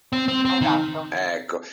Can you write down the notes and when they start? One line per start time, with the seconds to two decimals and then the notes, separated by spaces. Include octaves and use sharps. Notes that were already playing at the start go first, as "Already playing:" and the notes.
0.13 C4
0.28 C4
0.45 C4
0.61 D#3